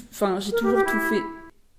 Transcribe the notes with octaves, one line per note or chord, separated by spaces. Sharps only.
A#4
G4
G4
E4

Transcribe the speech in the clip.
enfin j'ai toujours tout fait.